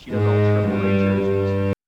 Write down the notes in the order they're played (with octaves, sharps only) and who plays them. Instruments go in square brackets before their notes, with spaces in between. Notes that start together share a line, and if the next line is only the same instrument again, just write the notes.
[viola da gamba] G#2 G#3
G2 G3
G2 G3